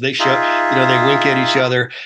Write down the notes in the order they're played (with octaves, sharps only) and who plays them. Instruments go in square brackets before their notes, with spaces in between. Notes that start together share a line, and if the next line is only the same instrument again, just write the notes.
[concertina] D#4 F4 G#4 E5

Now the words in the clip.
They show, you know, they wink at each other.